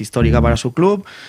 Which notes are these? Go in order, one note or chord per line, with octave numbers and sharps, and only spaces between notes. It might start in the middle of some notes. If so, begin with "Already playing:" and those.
D2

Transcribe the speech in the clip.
histórica para su club.